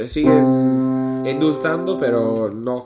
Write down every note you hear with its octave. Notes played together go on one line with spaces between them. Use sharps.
C3 C4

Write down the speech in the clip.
eh, siguen endulzando, pero no